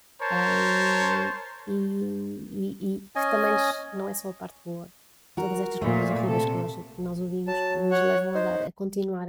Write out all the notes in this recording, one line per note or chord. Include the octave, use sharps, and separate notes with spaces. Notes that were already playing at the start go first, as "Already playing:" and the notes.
A#4 C5 C#5 A5
C#4 D#5 G#5
F#4 A#4
A#2 A3
C3 A4
F#3 A5
C#5 F#5
D#4 C5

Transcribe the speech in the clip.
Um, e, e, e, que também não é só a parte boa. Todas estas coisas horríveis que nós, que nós ouvimos nos levam a dar, a continuar